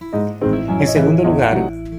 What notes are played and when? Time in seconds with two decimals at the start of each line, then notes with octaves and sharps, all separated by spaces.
0.13 G#2 D#5
0.41 D#3 G#3 C4
0.68 F#2 G#5
0.80 C#5
0.87 D#5
0.96 C#3 E3 E5
1.24 E2 D#5
1.42 F#5
1.51 C3 F#3 A3 D#4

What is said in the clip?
En segundo lugar,